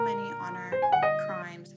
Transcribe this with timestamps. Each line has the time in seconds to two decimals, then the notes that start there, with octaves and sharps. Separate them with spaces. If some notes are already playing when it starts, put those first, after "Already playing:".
Already playing: A#4
0.72 C5
0.82 G#5
0.92 F#5
1.03 D#5